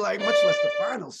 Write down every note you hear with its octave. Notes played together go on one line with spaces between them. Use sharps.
D5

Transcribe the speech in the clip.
Like much less the finals.